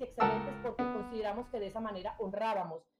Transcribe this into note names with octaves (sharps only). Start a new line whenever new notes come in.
C#2 A4 A#4 F#5 A5 E6
B3